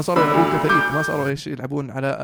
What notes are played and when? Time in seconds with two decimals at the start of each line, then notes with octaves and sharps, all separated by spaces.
0.16 D3 B5 E6
0.34 D2
0.52 D2
0.69 D6 G6